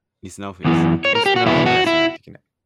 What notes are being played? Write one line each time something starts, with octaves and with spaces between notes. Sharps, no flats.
F#2 E3 B3 E4
C#5
A#4
G4
F#4
E2 B2 F#3 B3 E4
F#4
E4